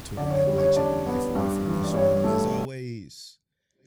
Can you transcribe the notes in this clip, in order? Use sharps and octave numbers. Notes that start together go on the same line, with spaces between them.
D3 D5
C#5
G3
C#5
D4 D5
B3
G2
E3
D5
G2 C#5
A3